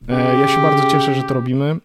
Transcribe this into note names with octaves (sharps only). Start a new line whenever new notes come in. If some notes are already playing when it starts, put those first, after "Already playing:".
C#3 G4